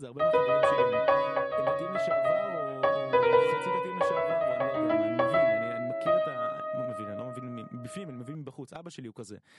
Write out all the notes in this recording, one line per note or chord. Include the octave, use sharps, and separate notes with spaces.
D#5
B4
D#5
C#5
B4
D#5
C#5
C#5
D#5
C#5
E5
E5
D#5
C#5
B4
A#4
B4
C#5
E5
E5
D#5
E5
C#5
D#4
E4
C#5
E5
D#5